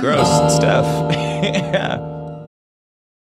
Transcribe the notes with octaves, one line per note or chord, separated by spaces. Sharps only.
A1 D#2 D3 F3 G#4 B5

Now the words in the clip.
gross stuff. yeah.